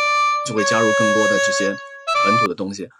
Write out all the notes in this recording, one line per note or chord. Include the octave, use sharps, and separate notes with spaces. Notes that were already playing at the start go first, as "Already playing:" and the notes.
Already playing: D5
C#5
E5
D5